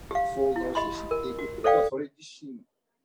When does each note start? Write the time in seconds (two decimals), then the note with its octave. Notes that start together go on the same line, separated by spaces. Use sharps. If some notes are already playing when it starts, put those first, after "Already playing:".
0.11 G4 F5
0.56 E4
0.75 G4 D#5 B5 C6
1.11 A#4
1.39 F#4
1.64 A4 C5 D5 F5 G5